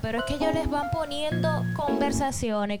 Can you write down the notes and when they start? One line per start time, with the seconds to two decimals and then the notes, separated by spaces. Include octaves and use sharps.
0.18 C5 E5 F#6
0.40 C4 D4 E4 G#4
0.83 F5
1.31 A#2 F3 G#6
1.88 A3 A#3 C#4 E4 F#4 G#5